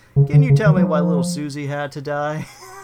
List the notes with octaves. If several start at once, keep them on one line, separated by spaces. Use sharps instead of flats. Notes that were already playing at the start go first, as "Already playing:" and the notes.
C#3
D3
C#3
D#3
F#3
F3